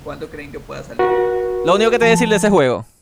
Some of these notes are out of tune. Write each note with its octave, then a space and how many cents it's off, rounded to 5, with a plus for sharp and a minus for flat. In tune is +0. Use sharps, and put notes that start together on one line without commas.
F#4 -5 A#4 +45
F3 -25 A5 +0